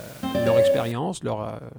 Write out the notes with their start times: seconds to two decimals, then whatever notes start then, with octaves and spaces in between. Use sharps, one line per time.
0.23 C4
0.35 D5
0.46 C#5